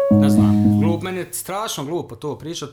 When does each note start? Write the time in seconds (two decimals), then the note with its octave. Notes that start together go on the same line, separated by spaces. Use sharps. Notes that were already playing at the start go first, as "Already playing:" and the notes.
Already playing: C#5
0.11 G#2
0.38 G#2
0.65 G#2